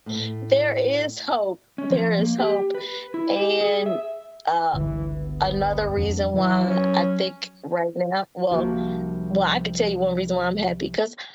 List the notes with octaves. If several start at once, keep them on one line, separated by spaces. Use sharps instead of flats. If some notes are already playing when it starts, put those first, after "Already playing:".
A2
C#4
F3
A#3
G4
B4
E4
G4
G#4
E5
G1 C#2 E3
B3
F2 D4
E3 F#3
C#4
C2 F3 A#3 D4 F#4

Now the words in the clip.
There is hope. There is hope. And uh another reason why I think right now, well, well, I could tell you one reason why I'm happy because